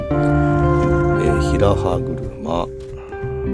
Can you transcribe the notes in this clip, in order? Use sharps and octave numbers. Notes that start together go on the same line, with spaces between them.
D3 F4